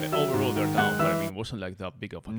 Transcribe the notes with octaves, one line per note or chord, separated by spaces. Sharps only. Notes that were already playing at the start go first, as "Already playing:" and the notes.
Already playing: D#3
F#3 E5 E6
G#2
D#3
G#3 F#5 F#6
E3 E5 E6